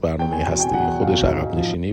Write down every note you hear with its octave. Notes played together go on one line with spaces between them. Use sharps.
E2 G5
G#5
B2 F#3 G#5
G5
E2 F#5
B2 F#3 F5
G#2
F3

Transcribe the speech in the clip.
برنامه هسته خودش عقب نشینی